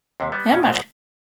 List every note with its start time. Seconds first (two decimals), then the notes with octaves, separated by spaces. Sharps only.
0.20 D#2 C3
0.32 G3 B3
0.50 F2 B2 C#4
0.63 A#1 G#2 B2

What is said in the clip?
Hè, maar